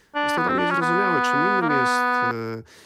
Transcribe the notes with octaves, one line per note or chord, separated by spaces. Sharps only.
D4
B3
C4
D4
C#4
B3
A#3
B3